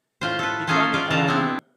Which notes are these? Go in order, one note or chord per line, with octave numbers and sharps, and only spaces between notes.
A2 F4 C5
A4 B4
C#4 D#4 F4 G#4 A4 C5
F4 D5 G#5
C#3 E3 F4 A5 A#5
B3 C4 D4 E4